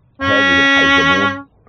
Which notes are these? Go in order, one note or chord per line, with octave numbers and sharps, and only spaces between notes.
C#4